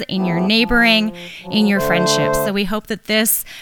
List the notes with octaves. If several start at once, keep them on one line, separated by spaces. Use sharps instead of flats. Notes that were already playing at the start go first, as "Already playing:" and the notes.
E2 F3 A3 B3 E4 G4
F3
F3 F#3
D3 A3 C5